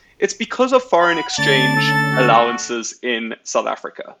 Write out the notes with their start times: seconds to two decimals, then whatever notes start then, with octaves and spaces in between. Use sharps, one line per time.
1.00 F#5 B5
1.38 D3 A3 C#4 D5 A5 A6
1.77 A4
2.13 F#4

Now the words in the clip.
It's because of foreign exchange allowances in South Africa.